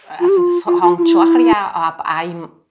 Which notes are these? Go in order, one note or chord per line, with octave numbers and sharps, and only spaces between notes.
F4
G4
F4
F4
F4
F4
E4